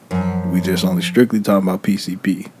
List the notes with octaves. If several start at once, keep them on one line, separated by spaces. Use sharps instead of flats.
F#2 F3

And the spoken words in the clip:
We just only strictly talking about PCP.